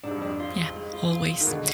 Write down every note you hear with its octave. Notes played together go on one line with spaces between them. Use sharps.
G#2 D4
G2
F2
G2 D4
F4
F4
G#3
F4
F4
F4
D#3
B2 D3 G#3